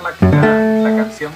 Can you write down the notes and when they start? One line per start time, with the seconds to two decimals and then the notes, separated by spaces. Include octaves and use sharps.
0.22 F#2
0.33 D3
0.43 A3